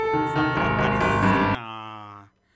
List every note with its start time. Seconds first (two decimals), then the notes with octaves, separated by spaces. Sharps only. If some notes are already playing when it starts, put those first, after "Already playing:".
Already playing: A4
0.13 D#3
0.36 D#3
0.57 G#1
0.79 G#1
1.01 G#1
1.22 G2